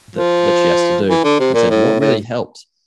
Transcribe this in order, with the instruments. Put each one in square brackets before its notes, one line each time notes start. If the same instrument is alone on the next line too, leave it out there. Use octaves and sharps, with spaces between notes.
[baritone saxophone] F3
E3
D3
C3
A#2
A2
A2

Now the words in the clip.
that that she has to do. I said, what really helped?